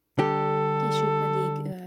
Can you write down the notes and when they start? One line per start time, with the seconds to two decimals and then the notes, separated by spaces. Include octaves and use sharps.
0.19 D3 G3 G4 A4